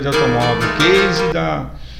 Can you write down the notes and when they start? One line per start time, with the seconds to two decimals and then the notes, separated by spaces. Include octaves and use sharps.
0.12 A#2 D#3 G3 A#3 G#4 D5
0.40 E3 A3 D5
0.60 G#3 A3 D#4 F4 A4
0.80 F3 D4 G4 A#4
0.94 F4 G4 C#5 D#5
1.16 G3 A#3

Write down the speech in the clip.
de automóvel, o case da